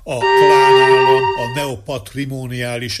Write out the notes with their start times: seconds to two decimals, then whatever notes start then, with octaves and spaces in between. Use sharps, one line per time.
0.22 G4 A#5